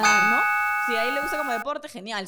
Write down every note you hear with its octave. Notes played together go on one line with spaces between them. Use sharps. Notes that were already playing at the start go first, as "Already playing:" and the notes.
G#5 D#6 F#6 G#6 C#7 E7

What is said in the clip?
nadar, ¿no? Si a él le gusta como deporte, genial.